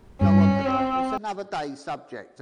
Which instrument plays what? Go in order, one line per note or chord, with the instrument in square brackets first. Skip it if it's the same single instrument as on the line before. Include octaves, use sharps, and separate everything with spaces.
[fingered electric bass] G2 [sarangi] C#4
[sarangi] C4